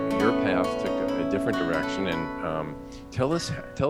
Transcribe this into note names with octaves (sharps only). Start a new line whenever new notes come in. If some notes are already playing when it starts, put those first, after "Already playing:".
Already playing: A2 E3 C#4
A3
B3
C#4
D#4
E4
B2 F#3 F#4
B4
A4
B4
B2 F#3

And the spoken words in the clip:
your path took a different direction. And um, tell us tell